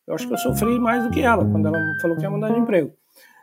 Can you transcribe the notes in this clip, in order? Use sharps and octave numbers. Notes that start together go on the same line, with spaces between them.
B3
F5
C#2
D6
G5
F2
G#2
G6
D#3
A#3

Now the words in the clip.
Eu acho que eu sofri mais do que ela quando ela falou que ia mudar de emprego.